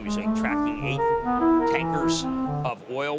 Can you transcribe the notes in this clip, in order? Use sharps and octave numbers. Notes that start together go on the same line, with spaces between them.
G#3
A3
D4
C#3
A#4
B3
E4
A#4
E3
E4
C4
D3